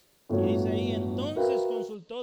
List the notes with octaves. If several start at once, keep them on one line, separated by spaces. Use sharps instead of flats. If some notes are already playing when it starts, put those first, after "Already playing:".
G1 A2 D3 F4 F#4 C#5
F#4 A#4 B4 E5 F5 G5